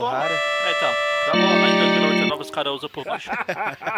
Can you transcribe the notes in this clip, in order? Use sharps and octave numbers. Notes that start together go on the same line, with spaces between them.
D5 E5
F#3 A3 D#4 F4 G4